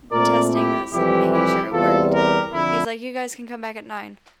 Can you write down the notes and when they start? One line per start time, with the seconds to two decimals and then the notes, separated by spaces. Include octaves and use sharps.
0.11 A#2 A3 C4 A#4 D5
0.52 E4 G4
0.92 F2 C3 E3 G3 E4 G4
1.32 E4 G4
1.72 E2 C3 G3 F4 A4
2.13 G4 A#4
2.52 F2 D3 E4